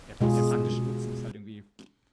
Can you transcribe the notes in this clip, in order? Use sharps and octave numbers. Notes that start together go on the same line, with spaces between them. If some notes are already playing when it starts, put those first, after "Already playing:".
B2 G#3 F4 G#4